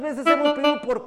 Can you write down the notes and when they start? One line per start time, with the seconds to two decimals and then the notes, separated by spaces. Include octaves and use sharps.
0.26 E4
0.44 D4
0.64 D4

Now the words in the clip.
veces hemos pedido por